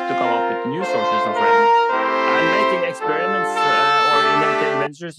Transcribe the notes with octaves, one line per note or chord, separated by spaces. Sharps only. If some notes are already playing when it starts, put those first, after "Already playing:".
Already playing: C4 F4
A#4
A3 D4 F4 C5
A#4
A3 C4 E4 G4 C5
G3 D4 F4 A4
A4
A3 D4 G4